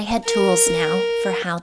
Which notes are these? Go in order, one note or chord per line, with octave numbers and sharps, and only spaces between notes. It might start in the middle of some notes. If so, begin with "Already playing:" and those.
A#4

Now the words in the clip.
had tools now for how